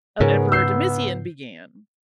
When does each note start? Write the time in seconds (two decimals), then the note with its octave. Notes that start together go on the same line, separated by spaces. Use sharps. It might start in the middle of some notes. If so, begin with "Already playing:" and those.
0.20 G#2 C#3 B3 G#4 A#4 C#5
0.52 E6 G6 C7